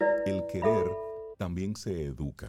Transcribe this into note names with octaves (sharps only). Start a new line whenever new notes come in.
E4 B4 D5
A4 E5 B5